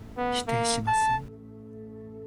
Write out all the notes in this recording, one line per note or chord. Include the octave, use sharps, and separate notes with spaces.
B3
A#3
A5